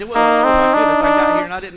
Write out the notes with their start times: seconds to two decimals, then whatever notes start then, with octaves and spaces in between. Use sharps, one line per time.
0.15 A#3 D#4
0.44 C4
0.74 D4
1.03 D4